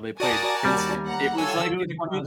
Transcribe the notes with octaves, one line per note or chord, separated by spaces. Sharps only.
F#4 A#4 D5 G#5 A5 D6 D#6 A6
D#2 G3
F#5 A#5
F4 A4 C#5 G#5 E6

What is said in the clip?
They played Princeton. It was like an equivalent.